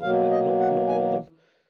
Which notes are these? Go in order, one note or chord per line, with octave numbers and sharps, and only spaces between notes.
B2 F#3 A#3 F5
D#5
F#5
G#5